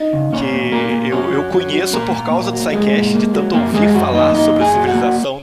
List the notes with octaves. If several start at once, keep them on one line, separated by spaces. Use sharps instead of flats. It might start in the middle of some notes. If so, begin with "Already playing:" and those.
Already playing: D#4 D#5
C#3
A#2 C#4 C#5
A#2
A#2 A#3 A#4
A#2
F#3 C#4 C#5
F#3
F#3
F#3
A#2 A#3 A#4
A#2
A#2
F#3
A#2 G#3 G#4
A#2
A#3
F#3
F#2 A#3 A#4
F#2 G#3 G#4
F#2 F#3 F#4
A#3 D#4 D#5
F#2 D#4 D#5
F#2
G#4 G#5
F#3
F#4 F#5
A#3